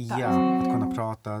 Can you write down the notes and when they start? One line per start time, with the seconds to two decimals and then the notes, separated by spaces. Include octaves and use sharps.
0.20 F#3 C4 F#4 C5